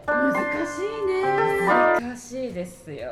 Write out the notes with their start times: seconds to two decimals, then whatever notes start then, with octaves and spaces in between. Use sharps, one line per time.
0.08 D4 C5
0.35 A5 C6
1.23 C4
1.38 A4
1.67 D#4 F4 D5 B5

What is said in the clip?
難しいね。難しいですよ。